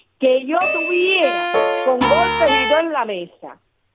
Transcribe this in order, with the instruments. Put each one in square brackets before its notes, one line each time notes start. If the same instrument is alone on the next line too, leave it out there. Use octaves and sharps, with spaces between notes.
[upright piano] D5 D#5 [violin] E7
[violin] F4
[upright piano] A4 C#5 D#5
[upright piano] D2 B5 [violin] A#4
[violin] A4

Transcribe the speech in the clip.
que yo tuviera con golpes y todo en la mesa,